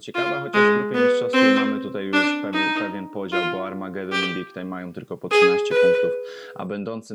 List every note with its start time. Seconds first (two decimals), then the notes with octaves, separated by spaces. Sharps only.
0.15 F4
0.54 G#3
0.94 B3
1.34 C4
2.13 D4
2.53 D#4
3.32 F4
4.12 G4
5.31 G#4
5.71 B4